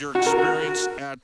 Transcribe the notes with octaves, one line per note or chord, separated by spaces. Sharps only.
F#4
A#4
F#4